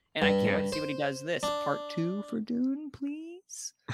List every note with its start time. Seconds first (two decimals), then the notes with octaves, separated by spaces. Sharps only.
0.22 G2
0.72 C5
1.43 D4